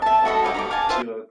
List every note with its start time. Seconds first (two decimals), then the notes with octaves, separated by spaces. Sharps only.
0.02 E5 A5
0.25 F#4 A4 D#5 B5
0.43 G4 D#5 F5 G#5
0.54 A#5 B5 D6
0.71 F5 G#5 A5
0.89 F4 C5 E5 F5